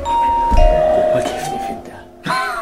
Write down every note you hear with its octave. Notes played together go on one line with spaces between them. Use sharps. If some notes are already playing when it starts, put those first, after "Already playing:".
A#5
D5 D#5 F5
G5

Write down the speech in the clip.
Hold kæft, det er fedt der.